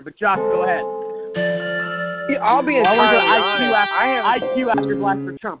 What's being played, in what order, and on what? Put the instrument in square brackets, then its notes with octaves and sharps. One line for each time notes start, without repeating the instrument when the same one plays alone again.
[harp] G#3 C4 A4
[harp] F3 [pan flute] D5
[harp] F6
E6 F6
[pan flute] E4 [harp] A6
[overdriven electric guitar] G4
[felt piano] C5
C#3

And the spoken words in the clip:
But Josh, go ahead. Yeah, I'll be Well, entirely go honest. IQ after, I have IQ after Blacks for Trump.